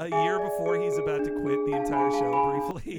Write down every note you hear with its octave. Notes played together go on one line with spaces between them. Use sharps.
G#4 E5 G#5
D5
G#4
G#4
D4
G#4
D4 F5 A5
G#5 B5
G#4
F5 A5
G#4
G#5 B5
D4